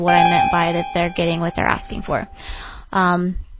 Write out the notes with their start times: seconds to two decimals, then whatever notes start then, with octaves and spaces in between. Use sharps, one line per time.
0.08 G5
0.17 G#5
0.25 G5